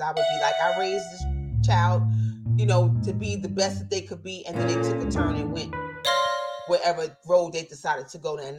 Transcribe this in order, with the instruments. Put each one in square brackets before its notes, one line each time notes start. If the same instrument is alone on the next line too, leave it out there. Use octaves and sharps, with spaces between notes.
[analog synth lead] E5 [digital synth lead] F#5
[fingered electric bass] C#2
A2
A#2
G#2
G2
[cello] A#2 [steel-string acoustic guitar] C#4 A4
[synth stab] C#2 G2
E2 A2 D#3 E3 D4
B4
[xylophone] C#5 D5 F5 C6 F6 A#6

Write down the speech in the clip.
I would be like I raised this child, you know, to be the best that they could be, and then they took a turn and went wherever road they decided to go down.